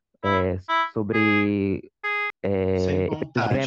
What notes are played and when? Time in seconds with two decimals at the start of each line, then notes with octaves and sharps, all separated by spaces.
0.24 E4
0.69 E4
1.14 G#4
2.04 G#4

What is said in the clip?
é, sobre é, né?